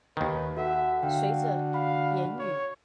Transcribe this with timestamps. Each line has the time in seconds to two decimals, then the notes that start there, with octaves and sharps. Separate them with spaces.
0.17 D#2 D#3 B4
0.57 F#4 A4 E5 F#5
1.03 D3 F#4 F5 G5
1.74 F5 B5
2.39 C#5